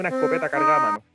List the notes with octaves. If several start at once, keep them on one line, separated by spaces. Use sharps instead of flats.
C4
D#4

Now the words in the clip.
una escopeta cargada a mano,